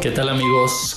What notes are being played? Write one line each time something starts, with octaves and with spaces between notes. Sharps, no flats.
C6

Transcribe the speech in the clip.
¿Qué tal amigos?